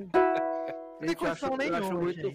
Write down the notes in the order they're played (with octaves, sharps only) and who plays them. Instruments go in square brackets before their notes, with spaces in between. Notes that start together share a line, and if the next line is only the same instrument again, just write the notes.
[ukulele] E4 F#4 B4 E5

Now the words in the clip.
Não tem. Gente, eu acho, condição eu acho nenhuma, muito gente.